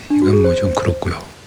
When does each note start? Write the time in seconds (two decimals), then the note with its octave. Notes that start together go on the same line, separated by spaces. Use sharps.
0.10 D4
0.22 F#4
0.33 G#4
0.45 C5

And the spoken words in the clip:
이건 뭐 좀 그렇고요.